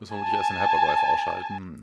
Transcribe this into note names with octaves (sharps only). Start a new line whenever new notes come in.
G#5 A5